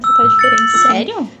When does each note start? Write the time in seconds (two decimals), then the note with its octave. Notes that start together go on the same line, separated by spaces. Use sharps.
0.04 E6
0.39 A6 C#7 F#7
0.75 E6